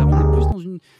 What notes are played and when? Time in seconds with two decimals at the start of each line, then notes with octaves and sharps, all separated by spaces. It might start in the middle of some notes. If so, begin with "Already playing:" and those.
Already playing: D2 D3 A#4
0.12 G4
0.17 G#4